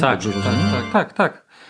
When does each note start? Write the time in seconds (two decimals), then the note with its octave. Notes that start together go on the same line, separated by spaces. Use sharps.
0.24 G2 A3 C5 F5 D6 F#6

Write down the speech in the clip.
Tak, Dobrze tak, rozumiem? tak, tak, tak.